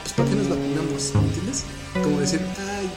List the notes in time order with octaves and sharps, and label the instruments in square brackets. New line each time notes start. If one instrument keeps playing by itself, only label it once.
[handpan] C#3 [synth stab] A#3
[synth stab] D#2 G#2
[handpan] F#3 [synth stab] B4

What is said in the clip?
pues ¿para qué nos vacunamos? ¿Me entiendes? Como decir, ay,